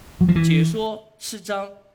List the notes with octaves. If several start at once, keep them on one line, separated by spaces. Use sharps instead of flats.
F#3
F3
E3